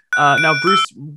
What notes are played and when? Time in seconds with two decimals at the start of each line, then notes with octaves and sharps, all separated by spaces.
0.13 F#6
0.38 D7
0.67 E6